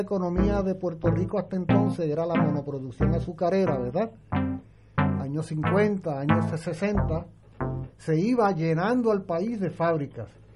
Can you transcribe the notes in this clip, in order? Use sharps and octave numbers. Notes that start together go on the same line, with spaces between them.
A#1 A2 E3
A#1 A2 E3
A#2 F3 G#3 C4
A#2 F3 G#3 C4
C2 B2 G3
C2 B2 G3
F#2 D3 G3 C4
F#2 D3 G3 C4
G#2 E3 A3
G#2 E3 A3
G1 F2 C3
G1 F2 C3